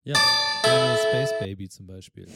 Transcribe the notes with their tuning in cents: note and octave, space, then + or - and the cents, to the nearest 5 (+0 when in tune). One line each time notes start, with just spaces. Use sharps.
D5 -20 A5 +0 D6 +25
E4 +0 A4 -25